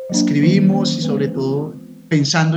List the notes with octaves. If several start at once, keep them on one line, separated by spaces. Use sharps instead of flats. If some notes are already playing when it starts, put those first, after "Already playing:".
Already playing: C5
F#3 A#3 D4
D#3 F#3 A#3 C#4
F3 A#3 C#4 C5
E3 G#3 B3 D4 B4
C5
B4
C4 F4